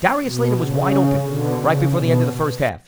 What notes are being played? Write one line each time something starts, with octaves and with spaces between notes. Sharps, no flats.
B2
C#3
B2 D3
C#3
B2